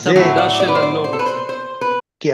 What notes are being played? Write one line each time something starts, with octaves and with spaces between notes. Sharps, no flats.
A2 F#3 A3 F#4
D5
D5
B4
C5
D5
C5
A4
B4
C5
C5
B4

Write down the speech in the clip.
המודע שלה לא רוצה. כי